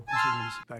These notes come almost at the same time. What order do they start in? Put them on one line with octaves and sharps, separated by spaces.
G#5 A5 E6 C6 F6